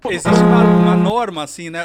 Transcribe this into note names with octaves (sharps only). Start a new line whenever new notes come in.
F3 G#3